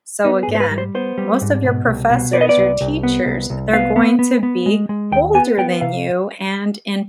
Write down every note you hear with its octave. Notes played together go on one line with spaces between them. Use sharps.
B3 D#4
G#4
G#2
C5
B4
G3
C5
B3 C5
G3
G#2
B2
C2
B2
B3 D5
D#5
D5
C2
C2
B3
C2
C2
B3 F5
B3
B3
B3
G#3
G#3
D#2 G5
B3 G#5
B3 G5
C3 F5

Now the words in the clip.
So, again, most of your professors, your teachers, they're going to be older than you and in